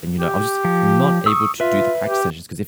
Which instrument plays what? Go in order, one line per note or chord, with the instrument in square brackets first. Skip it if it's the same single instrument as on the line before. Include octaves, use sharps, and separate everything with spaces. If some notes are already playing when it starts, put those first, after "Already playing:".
[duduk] G4
[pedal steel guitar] F3
C#6 D#6 E6
[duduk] F4 [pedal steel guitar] B4 E5
[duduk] G4